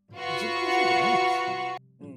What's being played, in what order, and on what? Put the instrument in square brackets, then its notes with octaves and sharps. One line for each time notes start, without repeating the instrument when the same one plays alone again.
[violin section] F4 F#4 B4 C#6